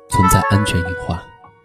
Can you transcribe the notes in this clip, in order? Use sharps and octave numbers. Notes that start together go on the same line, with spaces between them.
B5
A4
A5
C#5
B4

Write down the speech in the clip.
存在安全隐患，